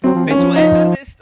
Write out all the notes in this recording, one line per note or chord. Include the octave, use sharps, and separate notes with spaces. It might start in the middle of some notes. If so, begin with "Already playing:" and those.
F#3 C4
F3
D#3 C#4
F3
D#4